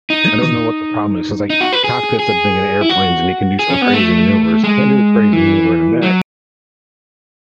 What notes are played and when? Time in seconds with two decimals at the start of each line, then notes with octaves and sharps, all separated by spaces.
0.10 D#4
1.50 D#4
1.61 F#4
1.73 B4
1.84 G#4
2.19 G#4
2.81 E4
2.90 F#4
3.59 G#4
3.70 C#4
3.82 B3
3.94 A3
4.64 G#3
5.33 E3
6.02 F#3